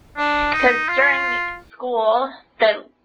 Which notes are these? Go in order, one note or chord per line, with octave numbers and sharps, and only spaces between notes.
D4
D#4
F4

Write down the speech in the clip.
because during school, the